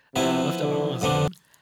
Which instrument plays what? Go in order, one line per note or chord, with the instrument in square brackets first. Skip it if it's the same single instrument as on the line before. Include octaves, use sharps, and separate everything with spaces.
[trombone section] C3 [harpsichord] F3 B3 E4 B4
[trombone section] D3
[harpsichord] F2 D3 F3 B3 D4